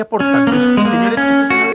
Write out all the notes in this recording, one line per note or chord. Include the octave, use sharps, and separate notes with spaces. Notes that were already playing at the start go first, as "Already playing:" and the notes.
C#4
A#3
B3
G#3
A#3
C#4
F#4